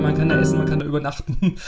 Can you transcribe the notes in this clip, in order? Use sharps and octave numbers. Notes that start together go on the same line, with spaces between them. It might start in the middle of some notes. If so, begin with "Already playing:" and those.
Already playing: F#2 D#3 G3 C4
F#2 D#3 G3 C4 F#6